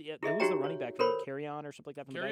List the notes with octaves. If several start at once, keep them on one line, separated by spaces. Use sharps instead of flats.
E4 G#4 D#5 E5
D#4 F#4 G4 C#5 G5 A#5
C#5
A4 A#4 C5 C#5 B5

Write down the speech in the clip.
Yeah, who's the running back from the Carry On or something like that from Carry